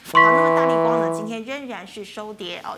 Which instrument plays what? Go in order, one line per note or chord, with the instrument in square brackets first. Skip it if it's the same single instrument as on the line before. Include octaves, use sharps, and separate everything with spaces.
[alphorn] E3 [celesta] C6 C#6 B6